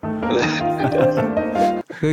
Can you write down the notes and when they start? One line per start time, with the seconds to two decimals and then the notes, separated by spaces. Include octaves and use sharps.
0.03 D#3 A3 A4
0.23 A#3 A#4
0.42 D#3 D#4 D#5
0.60 F4 F5
0.80 D4 G4 G5
0.92 D5
0.98 C4 C5
1.17 A3 A#3 A4
1.37 D#4 D#5
1.55 G3 F4 F5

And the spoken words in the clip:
네. 그